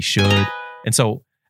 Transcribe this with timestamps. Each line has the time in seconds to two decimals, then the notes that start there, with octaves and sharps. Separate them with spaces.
0.18 G#5
0.24 D#5
0.30 A#5
0.36 B4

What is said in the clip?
should. And so